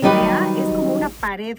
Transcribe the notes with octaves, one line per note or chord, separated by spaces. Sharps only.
D#3 F#3 G3 D#4 G4 B4